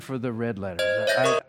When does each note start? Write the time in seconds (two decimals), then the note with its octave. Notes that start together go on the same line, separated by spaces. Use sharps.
0.79 C5 D#5 G#6
1.07 C#5 E5 G6 A#6
1.24 A#4 D#5 C#6 D#6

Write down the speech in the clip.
for the red letters. I,